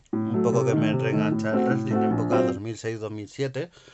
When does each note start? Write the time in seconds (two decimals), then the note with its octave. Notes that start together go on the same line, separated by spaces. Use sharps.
0.13 A2
0.34 F#3 A3
0.53 C3
0.73 D#3 A3
0.92 C3
1.12 D#3 A3
1.32 A2
1.52 A3 C4 F#4
1.71 A2
1.91 A3 C4 F#4
2.10 A#1
2.30 A#2 F#3 C4 F4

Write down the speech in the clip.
un poco que me reengancha el wrestling, en época 2006-2007,